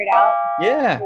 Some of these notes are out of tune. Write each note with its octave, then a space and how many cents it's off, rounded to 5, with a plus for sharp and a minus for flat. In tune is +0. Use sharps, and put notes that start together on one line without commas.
F5 -20 G#5 -45 D6 +0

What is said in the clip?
it out. yeah, The